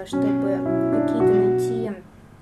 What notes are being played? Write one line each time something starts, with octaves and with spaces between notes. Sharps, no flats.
B2 F#3 C#4
B2 F#3 E4
D4
B2 F#3 F#4